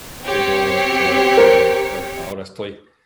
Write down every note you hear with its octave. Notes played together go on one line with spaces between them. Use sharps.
C4 G4 C#5
A#4 C5